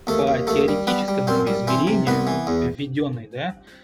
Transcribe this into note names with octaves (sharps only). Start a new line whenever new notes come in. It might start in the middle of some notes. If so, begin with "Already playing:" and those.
D#2 A3 A4
D#2
D#2 A3 A4
G3
G3 B3 B4
G3
F#2 C4 C5
G3
E3 C4 C5
C3
C2 B3 B4
E3
E2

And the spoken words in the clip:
по теоретическому измерению– введенной да,